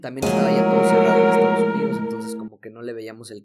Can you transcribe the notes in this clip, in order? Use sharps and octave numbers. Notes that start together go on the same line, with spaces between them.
A2 F3 F#3 G#3 A#3 G#4 A#4